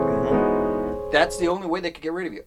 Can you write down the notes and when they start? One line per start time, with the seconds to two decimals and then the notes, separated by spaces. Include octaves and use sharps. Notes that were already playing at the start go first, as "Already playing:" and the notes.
Already playing: C3 E3 A3 G#4 C5 C#5
0.31 E3 G#3 B3 D#4 F#4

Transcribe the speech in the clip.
hmm That's the only way they could get rid of you.